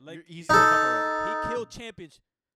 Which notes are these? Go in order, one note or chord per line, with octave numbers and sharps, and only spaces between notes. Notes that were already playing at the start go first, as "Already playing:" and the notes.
D#4 A4